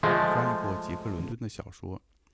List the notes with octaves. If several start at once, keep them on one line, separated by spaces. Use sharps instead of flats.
F3 G#3 A3